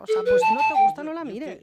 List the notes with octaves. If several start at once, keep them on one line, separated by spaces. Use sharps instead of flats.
A4
B4
A5
A5
G5